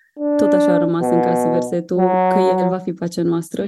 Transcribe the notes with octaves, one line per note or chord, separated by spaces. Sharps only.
D4
B2
F#3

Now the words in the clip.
Tot așa a rămas în casă versetul că El va fi pacea noastră mm.